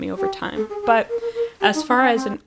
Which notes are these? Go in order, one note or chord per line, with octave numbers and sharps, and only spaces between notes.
G4
A4
G#4
G#4
A#4
A#4
A#4
G4
D#4
D4
C#4
C4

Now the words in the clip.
me over time. But as far as an